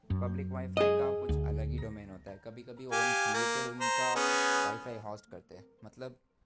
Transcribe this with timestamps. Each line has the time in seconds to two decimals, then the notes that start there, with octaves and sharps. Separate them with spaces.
0.10 F#2
0.77 G#4 D#5
1.29 D2
2.92 G4 F5 G#5
3.34 A#3
3.81 C5 A#5
4.16 B3 C#4 G#4